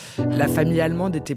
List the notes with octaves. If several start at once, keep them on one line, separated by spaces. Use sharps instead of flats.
B2 D4
E2